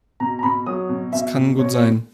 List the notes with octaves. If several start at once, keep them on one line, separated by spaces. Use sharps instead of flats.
B2 A#5
A#5
B2 B5
F#3 D#6
B2
B2 E5
B2
B2 C#5
C#5